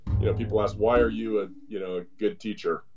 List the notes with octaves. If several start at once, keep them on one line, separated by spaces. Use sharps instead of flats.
G#1 F2
C#4 D4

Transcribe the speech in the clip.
you know, people ask, why are you a, you know, a good teacher?